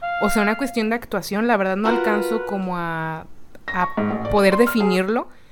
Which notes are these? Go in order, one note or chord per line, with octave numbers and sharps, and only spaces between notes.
F5
F4 F#4 A#4 B4 F#5
A#6
C#6
G#2
A1
D5
D5
C6
F6
G#4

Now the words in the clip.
o sea una cuestión de actuación. La verdad no alcanzo como a, a poder definirlo.